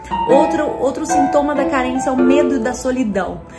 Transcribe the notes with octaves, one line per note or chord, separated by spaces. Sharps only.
A#5 B5
E4 D#5 E5 G#5
E4 C5 F#5 B5
E4 C5
G5
F4 A4 D5